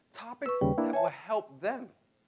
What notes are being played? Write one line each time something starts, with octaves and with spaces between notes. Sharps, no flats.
B4 C#6 E6
D#2 C#3 G3 G5
A#3 D4 E4
C#5 E5 G#5 A5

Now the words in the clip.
Topics that will help them.